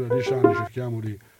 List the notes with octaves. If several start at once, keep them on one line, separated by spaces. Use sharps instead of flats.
B4
G4
F4